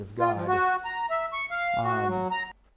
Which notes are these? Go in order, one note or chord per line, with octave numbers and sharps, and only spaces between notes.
F4
F3
F#4
A#5
E5
C#6
F5
F#4
F#3
A#5